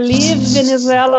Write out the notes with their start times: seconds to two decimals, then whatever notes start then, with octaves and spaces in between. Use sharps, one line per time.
0.12 A#2 G#3 B3